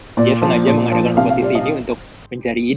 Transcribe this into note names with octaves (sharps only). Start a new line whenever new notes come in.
A#2 D5
F3
A#2
F3
C3 F5
F5
G3 D5
D#5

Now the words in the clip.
dia sengaja mengadakan kompetisi ini untuk mencari